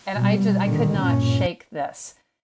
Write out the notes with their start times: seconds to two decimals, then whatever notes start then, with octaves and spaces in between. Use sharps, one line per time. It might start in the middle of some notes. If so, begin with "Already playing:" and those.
0.14 B2 G3
0.63 A#2 D3 D#3
0.97 G2 A#2 C#4